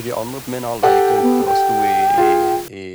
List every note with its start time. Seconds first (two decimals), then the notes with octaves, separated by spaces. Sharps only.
0.83 G4 A4 F#5 G5
1.22 B3
1.45 G5
2.18 F4 G#4